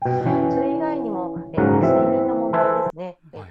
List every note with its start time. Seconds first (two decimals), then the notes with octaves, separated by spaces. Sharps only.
0.02 B2 G5
0.26 E3 C#4 G5
1.57 G#2 C#3 F#3 C#4 A#4 F#5
1.81 E3 C4 E5
2.53 A4 B4 C5 E5 G#5